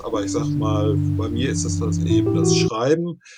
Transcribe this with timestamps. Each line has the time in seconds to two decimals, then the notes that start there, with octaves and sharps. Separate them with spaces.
0.14 G2 D4
0.38 D3
0.63 G2
0.87 D3
1.12 F#2
1.37 E3
1.61 F#2
1.86 E3
2.10 A2 E4
2.26 G4
2.34 E3
2.43 F#4